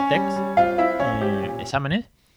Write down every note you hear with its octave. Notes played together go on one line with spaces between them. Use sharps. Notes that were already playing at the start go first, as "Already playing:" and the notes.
Already playing: C#4 C#5
G3
G3
C4 F4 F5
C4 E4 E5
C4 C#4 C#5
C#4 G4
A#2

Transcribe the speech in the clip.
text, eh, exámenes,